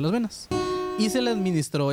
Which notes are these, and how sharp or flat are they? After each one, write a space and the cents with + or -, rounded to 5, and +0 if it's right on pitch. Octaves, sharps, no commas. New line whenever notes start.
D#4 +0 F#4 -20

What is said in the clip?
a las venas. Y se le administró